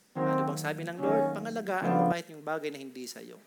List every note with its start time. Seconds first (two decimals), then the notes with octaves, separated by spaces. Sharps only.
0.16 D#2 D#3 F#3 A#3 C4
0.99 D#2 D#3 F#3 A#3 C#4
1.82 C#3 F3 A3 B3 D4 F4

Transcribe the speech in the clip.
Ano bang sabi ng Lord? Pangalagaan mo kahit yung bagay na hindi sa iyo.